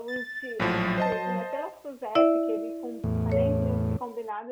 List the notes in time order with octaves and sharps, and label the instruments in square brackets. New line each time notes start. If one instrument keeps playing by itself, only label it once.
[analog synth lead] A6
[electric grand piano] A#1 A2 F3 [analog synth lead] F#3
[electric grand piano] C5 D#5 A5
[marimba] E4 D5 E5
[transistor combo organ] E2 A2
[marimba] C#5